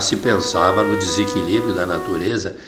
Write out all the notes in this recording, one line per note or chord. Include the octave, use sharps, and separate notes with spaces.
B3
A#4
B3
B3
F#4